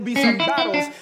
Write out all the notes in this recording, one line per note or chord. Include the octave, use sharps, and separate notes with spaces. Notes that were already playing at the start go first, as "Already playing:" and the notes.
C#4
A#3
E4
E4
D4